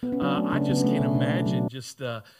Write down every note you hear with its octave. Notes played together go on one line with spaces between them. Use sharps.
B3
C#4
F#3 D4
A3
C#3 D4
C#4
C#3 B3
C#4
A3
B2
B2 D4
A3
F#3